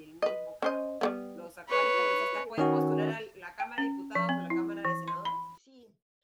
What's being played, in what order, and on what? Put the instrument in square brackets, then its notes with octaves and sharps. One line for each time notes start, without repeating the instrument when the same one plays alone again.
[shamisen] B4 D#5
C#4 C5 D#5
G3 A3 B3
[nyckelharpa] B4 C#5
[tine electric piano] D#3 C#4 F#4
[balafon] G5
C#4
F3
C4
E4
E3
C6
B5